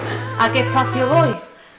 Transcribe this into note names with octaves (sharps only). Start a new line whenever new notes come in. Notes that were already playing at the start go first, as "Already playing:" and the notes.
Already playing: A2
G#4
B4
C5
A4
A2 G#4
A#4
B4
C5
B4
G4
F#4
C4
C3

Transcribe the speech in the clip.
¿a qué espacio voy?